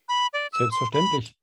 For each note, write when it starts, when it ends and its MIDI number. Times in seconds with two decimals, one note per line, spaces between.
0.09 0.27 83
0.33 0.47 74
0.53 0.71 88
0.71 0.88 84
0.93 1.16 83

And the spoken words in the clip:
Selbstverständlich.